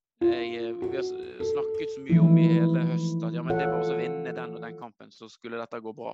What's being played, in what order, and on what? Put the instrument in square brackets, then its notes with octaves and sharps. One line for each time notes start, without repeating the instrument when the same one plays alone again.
[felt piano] F4
F#4
A4
[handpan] E3 F3 G#3 A3 D#4 E4
F4 A4 C#5 F#5